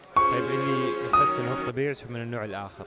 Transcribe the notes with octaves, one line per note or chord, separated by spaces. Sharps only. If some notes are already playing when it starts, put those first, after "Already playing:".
C#4 F4 G#4 C5 C#6
D#3 F#3 C#4 F#4 A#4 D#6